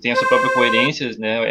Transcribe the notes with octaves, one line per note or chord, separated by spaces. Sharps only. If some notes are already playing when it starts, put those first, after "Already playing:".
C5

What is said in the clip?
tem a sua própria coerência, né,